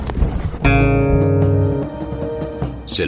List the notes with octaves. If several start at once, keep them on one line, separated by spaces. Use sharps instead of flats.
F2 G3
E3
A1 C#3 G3
G2 D#3